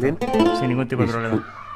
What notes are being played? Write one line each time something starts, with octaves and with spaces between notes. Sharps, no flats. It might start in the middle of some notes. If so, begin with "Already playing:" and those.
B3
C4
A3
E4
F4